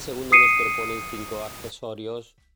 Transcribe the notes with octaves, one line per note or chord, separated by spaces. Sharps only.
D#6 C7 C#7 D#7